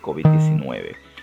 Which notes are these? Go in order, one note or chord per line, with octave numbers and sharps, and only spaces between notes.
D#3